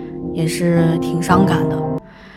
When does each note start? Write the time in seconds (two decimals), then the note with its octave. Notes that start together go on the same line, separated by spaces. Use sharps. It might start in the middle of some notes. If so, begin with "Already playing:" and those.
Already playing: D#3 C4 F4
0.22 D#3 C4 F4
0.76 D#3 C4 F4
1.29 C3 D#3 C4
1.83 C4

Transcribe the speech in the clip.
也是挺伤感的。